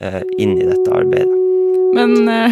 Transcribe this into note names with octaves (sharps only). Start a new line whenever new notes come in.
F#4
G#4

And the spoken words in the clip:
inn i dette arbeidet. Men